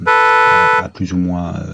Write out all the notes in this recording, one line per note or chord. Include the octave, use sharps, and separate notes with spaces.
A4 B4